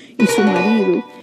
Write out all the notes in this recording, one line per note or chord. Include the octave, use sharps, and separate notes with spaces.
B4
A#4
F#4
D4
B4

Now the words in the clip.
y su marido,